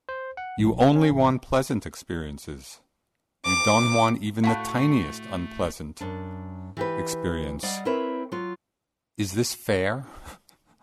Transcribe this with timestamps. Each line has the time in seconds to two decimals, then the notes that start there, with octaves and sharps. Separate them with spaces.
0.09 C5
0.37 F#5
0.58 A#1
0.79 C#3
0.96 C#4
1.11 A1
3.45 D6
4.44 A2 A3 F#4 F5 G5 A5 C#6
6.00 F#2 D4
6.77 E3 G4 B4
7.63 G3 D5 D#5 F5 F#5
7.85 C4 E4 A#4 B4 C#5 E5
8.32 F#3 F4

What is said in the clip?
You only want pleasant experiences. You don't want even the tiniest unpleasant experience. Is this fair?